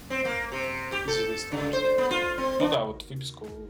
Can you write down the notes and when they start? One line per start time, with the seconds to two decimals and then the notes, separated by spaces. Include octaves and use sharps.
0.10 C4
0.25 A#3
0.52 C3
0.92 G4
1.08 A4
1.52 C#3
1.73 C5
1.98 B3
2.11 F4
2.38 C4
2.60 D4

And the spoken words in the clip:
Да. И свидетельство о рождении. Ну да, вот выписку